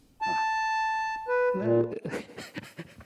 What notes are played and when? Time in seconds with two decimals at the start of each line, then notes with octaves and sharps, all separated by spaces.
0.22 A5
1.28 B4
1.61 A#2